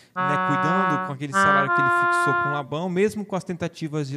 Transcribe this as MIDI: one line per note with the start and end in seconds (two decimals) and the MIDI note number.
0.17 1.14 54
1.34 1.61 55
1.68 2.58 65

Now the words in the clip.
né, cuidando com aquele salário que ele fixou com Labão, mesmo com as tentativas de